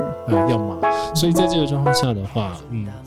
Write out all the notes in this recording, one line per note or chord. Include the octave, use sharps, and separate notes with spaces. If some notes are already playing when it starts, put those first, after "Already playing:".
Already playing: B4 E5
E4 B4 G#5
G#4 E5 G#5 C#6
E4 C#5 G#5
B4 F#5 B5